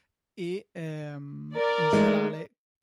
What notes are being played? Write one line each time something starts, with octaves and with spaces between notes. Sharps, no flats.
A#4 D5
G#3 A3 D#4